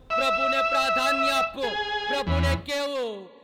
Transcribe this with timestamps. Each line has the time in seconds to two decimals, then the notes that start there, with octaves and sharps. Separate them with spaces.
0.10 E5
1.63 G#4
2.27 E2